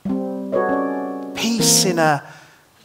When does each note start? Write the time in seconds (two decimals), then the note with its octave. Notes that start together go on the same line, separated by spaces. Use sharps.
0.05 G3 C4
0.52 F#4 A4 B4 C#5 D#5
0.69 C#4 D5
1.59 E3 A#3 C4 A#4